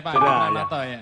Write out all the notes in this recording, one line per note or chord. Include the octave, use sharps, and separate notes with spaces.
D6
G#5
C#6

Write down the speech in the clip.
Pak Hadi Sudah, Pranoto ya.